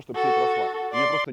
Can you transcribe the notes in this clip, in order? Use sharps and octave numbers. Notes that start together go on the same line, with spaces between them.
F#4 A4
D5 C6